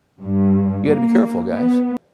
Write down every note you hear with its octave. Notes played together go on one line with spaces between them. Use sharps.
G2
A#3
B3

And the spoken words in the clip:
You got to be careful, guys.